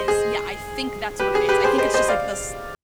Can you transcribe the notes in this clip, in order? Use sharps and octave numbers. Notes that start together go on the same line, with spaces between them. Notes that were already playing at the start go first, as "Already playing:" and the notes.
Already playing: C5 D#5
G#4
G4 B4
G#4
G4 B4
G#4 C5
C5 D#5
C5 D#5
D5 F5